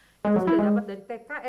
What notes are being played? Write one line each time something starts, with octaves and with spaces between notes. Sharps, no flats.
G#3
F#3
E4
G#3